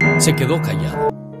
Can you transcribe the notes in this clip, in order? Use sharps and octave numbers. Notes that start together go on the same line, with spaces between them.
A#1 E2 D#3 C7
D3 D#3